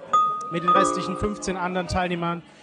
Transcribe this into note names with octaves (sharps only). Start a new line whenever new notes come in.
D#6
D#6
D4 F4 G#4 C5 D6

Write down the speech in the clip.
mit den restlichen 15 anderen Teilnehmern